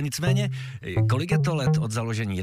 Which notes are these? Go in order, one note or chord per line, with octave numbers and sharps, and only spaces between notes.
C3
A2
D#3
C#3
D#3
D#3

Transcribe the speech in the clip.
Nicméně, kolik je to let od založení?